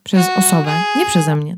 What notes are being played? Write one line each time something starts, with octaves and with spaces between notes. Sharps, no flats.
F#4
G#4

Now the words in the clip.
przez osobę, nie przeze mnie,